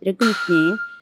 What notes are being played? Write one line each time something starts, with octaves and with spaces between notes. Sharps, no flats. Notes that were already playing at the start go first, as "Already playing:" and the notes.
F6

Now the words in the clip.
رقم اثنين